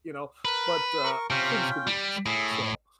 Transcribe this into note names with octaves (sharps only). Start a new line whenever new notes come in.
A#4 B4
A#4 C#6
C3 C#4 F4 G5
G3
A2 G#4 E5